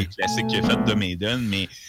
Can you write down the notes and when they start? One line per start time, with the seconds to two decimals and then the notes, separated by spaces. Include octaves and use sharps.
0.22 B2 A3 G#5
0.64 A#1 G#3 A#3 B3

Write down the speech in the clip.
les classiques qu'il a fait de Maiden, mais